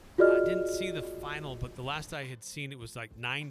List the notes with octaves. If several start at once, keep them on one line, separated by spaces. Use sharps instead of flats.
F4 F#4 G#4 D5 D#5 F6